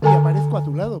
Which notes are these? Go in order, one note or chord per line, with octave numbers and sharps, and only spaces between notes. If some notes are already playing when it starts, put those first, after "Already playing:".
D3 A4 G#5 A#5